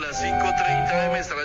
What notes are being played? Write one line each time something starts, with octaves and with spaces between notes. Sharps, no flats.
E2 G5
F#5
C#3
F3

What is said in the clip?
las 5.30 m, estará